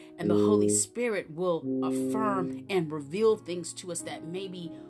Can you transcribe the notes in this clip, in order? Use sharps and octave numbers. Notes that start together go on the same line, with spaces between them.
G#2
C3